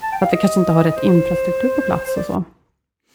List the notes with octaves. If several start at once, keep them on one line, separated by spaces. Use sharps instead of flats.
A5
G5
F5
D#5
C5
C5
D5